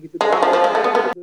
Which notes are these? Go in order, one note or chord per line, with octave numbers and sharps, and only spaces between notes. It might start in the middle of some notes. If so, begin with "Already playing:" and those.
G#3
F#3
F3
F3
G#3
A3
B3
B3